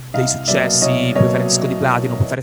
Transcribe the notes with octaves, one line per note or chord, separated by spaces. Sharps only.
C2 D#5 F5
B2 F#3 A#3 D5 E5
C2 C#5 D#5
B2 F#3 A#3 C#5 D#5